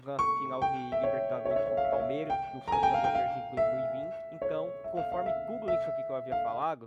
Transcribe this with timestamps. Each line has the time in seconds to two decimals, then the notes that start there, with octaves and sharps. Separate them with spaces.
0.19 C#6
0.62 G5
0.92 E5
1.03 C#5
1.45 C#5
1.51 E5
1.56 C#5
1.67 C#5
1.77 F5
1.85 E5
1.92 C#5
2.00 E5
2.30 G5
2.68 A#5
2.72 G#5
2.83 G5
2.94 F5
3.04 G5
3.15 F5
3.57 E5
4.42 C#5
4.84 E5
4.97 F5
5.12 F5
5.26 E5
5.68 E5
6.32 F5